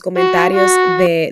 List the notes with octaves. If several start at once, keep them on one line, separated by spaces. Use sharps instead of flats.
F#4
F#4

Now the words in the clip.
comentarios de,